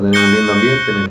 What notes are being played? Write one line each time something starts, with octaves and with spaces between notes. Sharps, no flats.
C#6 F#6 G6 A#6 C#7 G7